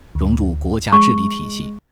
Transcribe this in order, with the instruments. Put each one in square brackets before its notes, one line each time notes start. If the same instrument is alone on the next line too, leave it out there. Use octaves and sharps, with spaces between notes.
[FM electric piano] D2
[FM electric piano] G#3 [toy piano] C#6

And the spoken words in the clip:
融入国家治理体系，